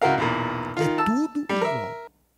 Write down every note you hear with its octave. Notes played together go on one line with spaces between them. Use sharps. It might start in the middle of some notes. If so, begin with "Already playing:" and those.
C#2 E4 F#4 A#4 F5
B1 E2 A#2
D#3 F4
A5 E6
G3
A#4 E5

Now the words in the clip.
É tudo igual.